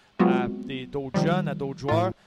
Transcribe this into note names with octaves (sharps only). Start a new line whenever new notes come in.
F#3 G#3 B3 C4 F4 F#4
D#3 F3 G3
A2 F4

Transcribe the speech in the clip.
à d'autres jeunes, à d'autres joueurs.